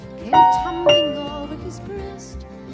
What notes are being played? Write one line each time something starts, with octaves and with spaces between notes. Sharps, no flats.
F#5 A#5
D5 F7